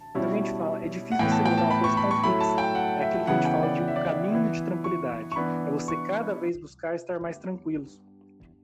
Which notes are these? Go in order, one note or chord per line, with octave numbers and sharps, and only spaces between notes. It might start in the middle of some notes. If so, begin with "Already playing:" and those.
Already playing: A5
B2 G3 C#4 E4
F#5
A2 E3 B3 G5
A5
G5
A5
B5
C#6
B5
C#6
F#3 A3 E4 B5
A5
G5
F#5
E5
C#3 E3 B3 E4 F#5
G5
D5
F#5
E5
D5
E5
E3 B3 E4
C#6
C#6
E3 B3 D4 B5
C#6